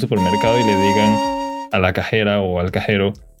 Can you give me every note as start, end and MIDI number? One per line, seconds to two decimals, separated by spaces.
0.17 1.72 61
0.17 1.64 82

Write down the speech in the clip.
supermercado y le digan a la cajera o al cajero